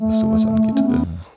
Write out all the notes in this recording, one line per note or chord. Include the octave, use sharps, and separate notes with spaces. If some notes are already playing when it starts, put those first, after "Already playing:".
Already playing: A3
C#4
B3